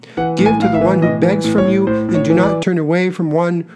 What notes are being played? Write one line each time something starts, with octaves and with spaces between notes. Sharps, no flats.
E3 F#5
A2
G#5
A2 F5
E5
E3
A2 D#5
E3
A2
C#5
A2
A2 C5
A2
C#5
E3
D5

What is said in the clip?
Give to the one who begs from you, and do not turn away from one